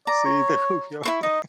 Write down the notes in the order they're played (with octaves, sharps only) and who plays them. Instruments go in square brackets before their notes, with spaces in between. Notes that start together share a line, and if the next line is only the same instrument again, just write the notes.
[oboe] D5 [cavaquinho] A#5
[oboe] C#5
[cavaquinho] E4 C5 C#6
[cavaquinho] D#4 [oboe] D#5